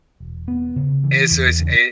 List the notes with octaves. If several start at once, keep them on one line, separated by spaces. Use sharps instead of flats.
E1
B3
C#3
E3
E2
C#3